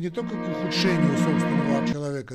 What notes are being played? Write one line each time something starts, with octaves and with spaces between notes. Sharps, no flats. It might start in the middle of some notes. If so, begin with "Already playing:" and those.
F3 A#3 D#4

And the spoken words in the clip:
не только к ухудшению собственного человека,